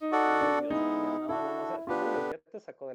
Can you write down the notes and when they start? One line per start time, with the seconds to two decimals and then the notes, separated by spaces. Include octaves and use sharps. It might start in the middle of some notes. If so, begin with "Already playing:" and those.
Already playing: D#4
0.11 F#4 A4 D5 F#5
0.41 D4
0.70 G#3 B3 D#4 E4
1.29 D4 E4 F#4 A4
1.87 B3 D4 F4 G4 B4
2.16 A4